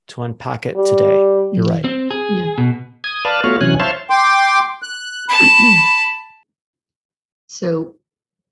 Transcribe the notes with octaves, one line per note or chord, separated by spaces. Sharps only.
G3
C4
G#4
B2
D#6 G#6
B4 D5 F5 A5
A3 B3 F4 F#4 C#5 F5
C3 E3 F#3 C#4 G#5 F#6
C5 C#5 E5 F5 A5 C6
G5 C6 D6
F#6
A5 B5